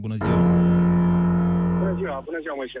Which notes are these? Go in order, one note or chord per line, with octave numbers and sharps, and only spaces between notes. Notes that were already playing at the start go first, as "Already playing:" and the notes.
F#1 F2